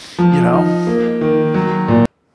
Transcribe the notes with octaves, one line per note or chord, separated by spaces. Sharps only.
F3
D#4
A#3
D#3
F#3
A#2